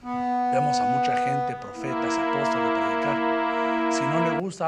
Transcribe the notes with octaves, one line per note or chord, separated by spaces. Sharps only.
B3
A#3 E4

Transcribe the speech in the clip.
Vemos a mucha gente, profetas, apóstoles predicar. Si no le gusta